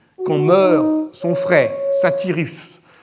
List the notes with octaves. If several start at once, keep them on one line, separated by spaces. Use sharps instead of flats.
F#4
D#4
C#5